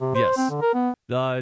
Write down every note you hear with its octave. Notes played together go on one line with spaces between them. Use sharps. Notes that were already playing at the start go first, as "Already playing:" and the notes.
C3
C5
C4
D3
A#4
B3